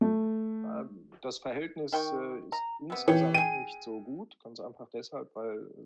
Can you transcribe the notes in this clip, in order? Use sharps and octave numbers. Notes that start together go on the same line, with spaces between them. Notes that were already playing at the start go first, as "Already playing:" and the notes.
A3
D#3 G5 C#6
A#5
C3 B3
E3 C#5 G5
G#4 G5 D#7